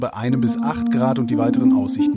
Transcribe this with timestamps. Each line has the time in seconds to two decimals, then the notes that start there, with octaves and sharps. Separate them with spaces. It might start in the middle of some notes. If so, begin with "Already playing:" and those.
0.30 A#3
0.47 A#3
0.64 A#3
1.32 D4
1.39 C4
1.48 A#3
1.57 C4
1.98 D4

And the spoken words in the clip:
bei einem bis acht Grad und die weiteren Aussichten